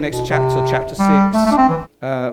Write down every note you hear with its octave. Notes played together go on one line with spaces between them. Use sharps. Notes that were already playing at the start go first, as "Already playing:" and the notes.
B2
C3
G3
A3
A3
D4
C4
E3